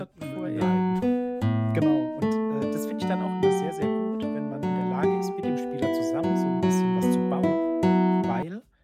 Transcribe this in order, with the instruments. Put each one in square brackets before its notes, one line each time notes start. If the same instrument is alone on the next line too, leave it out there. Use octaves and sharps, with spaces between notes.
[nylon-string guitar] D#4
F#3
B3
A2
D#4
A3
D4
F#3
G4
A3
D4
F#3
G4
B3
E4
F#3
F#3
B3
E4
F#3
F#3